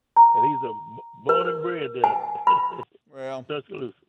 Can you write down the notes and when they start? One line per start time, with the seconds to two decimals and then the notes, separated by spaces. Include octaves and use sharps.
0.16 A#5
1.29 A#4
2.04 G#5
2.47 B5